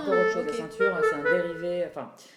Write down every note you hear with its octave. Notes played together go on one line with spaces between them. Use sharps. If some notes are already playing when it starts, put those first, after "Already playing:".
A4
A#4
A4
B4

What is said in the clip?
encore autre chose. La ceinture, c'est un dérivé, enfin,